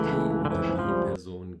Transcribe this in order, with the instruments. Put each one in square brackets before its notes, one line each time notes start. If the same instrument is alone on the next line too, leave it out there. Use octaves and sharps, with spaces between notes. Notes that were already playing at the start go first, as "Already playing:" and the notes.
Already playing: [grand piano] C#2 A3 [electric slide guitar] E3
[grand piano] C#3
C#2
[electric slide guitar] D3
[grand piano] F2 [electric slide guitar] E3
[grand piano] F2
[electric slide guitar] F3
[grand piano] G3